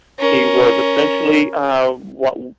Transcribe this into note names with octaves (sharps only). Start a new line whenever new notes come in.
C#4 A#4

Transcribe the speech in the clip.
He was essentially uh, what